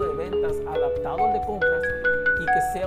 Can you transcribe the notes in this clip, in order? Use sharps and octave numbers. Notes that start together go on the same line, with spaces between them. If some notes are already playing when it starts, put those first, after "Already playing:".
Already playing: G#4 D#6
G#4
B4
F#5
B4 F#6
G#6
B4 F#6
F#6
F#5 G#6